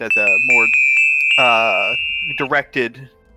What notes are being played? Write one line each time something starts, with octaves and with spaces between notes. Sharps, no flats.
E7
D#7
D7
D#7
E7
F7